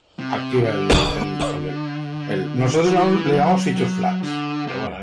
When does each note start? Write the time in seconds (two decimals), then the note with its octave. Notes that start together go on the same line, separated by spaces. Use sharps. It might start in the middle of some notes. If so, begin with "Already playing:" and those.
0.19 C3
0.64 D3
1.09 D3
2.88 E3
3.33 F#3
3.78 F#3
4.23 D3
4.67 C3